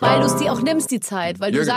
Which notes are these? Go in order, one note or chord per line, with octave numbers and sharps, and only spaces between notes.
C3 G3 G#3 C4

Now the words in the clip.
Weil du es dir auch nimmst, die Zeit, weil ja, du genau.